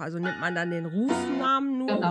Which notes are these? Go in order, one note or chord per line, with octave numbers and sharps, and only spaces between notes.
G#5 F6 F#6 A6 A#6
F#2 B3 F4 A#5